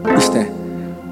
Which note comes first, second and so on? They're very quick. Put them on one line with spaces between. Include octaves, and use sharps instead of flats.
A3 A4 C4 F4 G#3